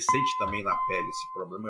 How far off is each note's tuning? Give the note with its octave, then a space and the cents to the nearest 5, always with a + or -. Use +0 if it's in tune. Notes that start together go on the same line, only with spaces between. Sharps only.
C6 -45
C6 -20